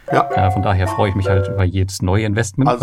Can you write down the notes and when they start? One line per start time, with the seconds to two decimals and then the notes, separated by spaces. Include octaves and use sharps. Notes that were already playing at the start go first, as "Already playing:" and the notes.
0.08 C#5 F5
0.30 G4 C5 F5 F#5
0.85 E4 E5 A5 A#5 C6 C#6
1.24 F#4 B4 D5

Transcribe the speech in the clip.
Ja. Äh, von daher freue ich mich halt über jedes neue Investment, also.